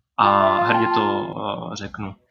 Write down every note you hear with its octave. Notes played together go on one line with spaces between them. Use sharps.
F4 G5
E5
F5
A5
G5
A5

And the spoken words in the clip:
a hrdě to uh, řeknu.